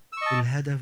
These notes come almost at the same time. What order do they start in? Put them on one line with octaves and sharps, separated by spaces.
E6 C#6 D#5 A5